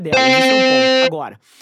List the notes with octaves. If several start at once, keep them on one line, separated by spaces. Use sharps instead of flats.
C5 G5